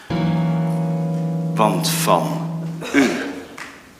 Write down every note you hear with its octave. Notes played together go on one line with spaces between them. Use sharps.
D#3 E3 F#3 A#3 C#4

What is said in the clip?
Want van u